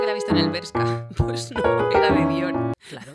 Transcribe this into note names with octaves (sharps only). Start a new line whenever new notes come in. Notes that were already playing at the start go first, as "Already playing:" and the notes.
Already playing: G#4 B4
G2 E3
A#2
A#2
B4
A#2 A#4 C#5
G#4 B4
G4 A#4
E2 D#3 C#4 E4
A#2